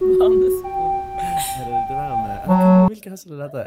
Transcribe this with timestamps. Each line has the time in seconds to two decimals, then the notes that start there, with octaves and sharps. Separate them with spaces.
0.01 F#4
0.64 G5
2.48 F#3 A5